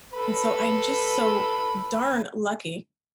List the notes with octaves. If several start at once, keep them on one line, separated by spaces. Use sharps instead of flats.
A4 B4 B5